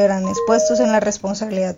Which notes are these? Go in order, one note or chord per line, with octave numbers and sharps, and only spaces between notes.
C6
A#4
D#5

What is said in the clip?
verán expuestos en la responsabilidad